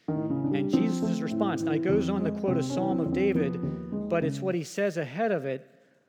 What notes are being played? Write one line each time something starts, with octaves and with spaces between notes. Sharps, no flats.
D#3
A2
C#3
D4
G3
F3 C4
A3
A2
E3
F2
G#3
C3 C4
C#4
E3
C4
F2
C4
F3 B3
D#2
G#3
C#3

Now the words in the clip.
And Jesus' response, now he goes on to quote a psalm of David, but it's what he says ahead of it